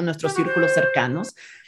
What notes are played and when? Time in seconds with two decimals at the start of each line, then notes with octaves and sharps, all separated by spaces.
0.24 G4
0.35 F#4
0.46 C5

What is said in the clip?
en nuestros círculos cercanos,